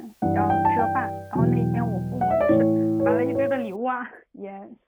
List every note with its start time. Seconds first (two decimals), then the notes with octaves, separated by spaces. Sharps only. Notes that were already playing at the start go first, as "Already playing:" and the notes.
0.22 G2 E3 F#5
0.37 F#5
0.50 G5
0.65 A5
0.79 G5
1.35 E2 B2 F#3
2.21 F#5
2.30 E5
2.41 D5
2.49 A2 E3 C#5
3.00 C#5
3.06 B4
3.35 C#5